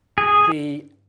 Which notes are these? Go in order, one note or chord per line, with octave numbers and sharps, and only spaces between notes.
G#4